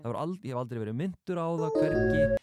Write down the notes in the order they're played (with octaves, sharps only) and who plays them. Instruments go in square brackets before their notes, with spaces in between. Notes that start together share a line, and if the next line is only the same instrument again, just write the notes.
[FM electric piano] A4
[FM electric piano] D#4 F4 D#5 [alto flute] C#5
[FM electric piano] G1 A2 F#4